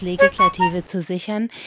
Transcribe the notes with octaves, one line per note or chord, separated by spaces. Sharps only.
C#5
C#6
A#5